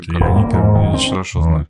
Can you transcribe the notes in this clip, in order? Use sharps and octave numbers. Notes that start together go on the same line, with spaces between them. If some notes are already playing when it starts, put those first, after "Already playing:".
D#1
A#3
G#2
D#3
C4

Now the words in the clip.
Видишь, и как... они как бы... Видишь, Хорошо ну, знают.